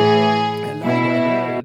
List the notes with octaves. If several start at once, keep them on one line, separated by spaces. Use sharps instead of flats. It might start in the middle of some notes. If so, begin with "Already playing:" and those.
Already playing: A2 E3 G#4
B2 E4